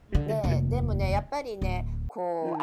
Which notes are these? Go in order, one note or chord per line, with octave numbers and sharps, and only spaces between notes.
D3
F1 D#2
D1